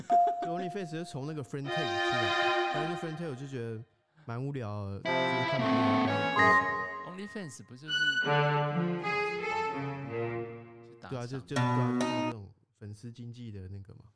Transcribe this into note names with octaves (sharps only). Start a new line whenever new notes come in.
F5
F4 D#5 G5
C3 F3 E4 E5
A3 A#3 C4
E3 C#4 C#5
F#2 G#4 C6 A#6
F#6
D3
F3
G#4
A4
C#3
A#2
B2
D#4